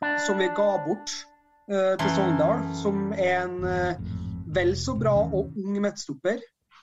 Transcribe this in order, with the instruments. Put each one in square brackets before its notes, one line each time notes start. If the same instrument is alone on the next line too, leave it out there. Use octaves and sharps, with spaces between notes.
[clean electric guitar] D4
[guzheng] F#2 E3 A3 C6
[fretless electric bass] G1 E2
G#1 F2 A2
F1
F1 F#2 A2 C3
D#2 D#3 E3 C#4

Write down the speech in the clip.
som vi ga bort eh, til Sogndal, som er en eh, vel så bra og ung midtstopper.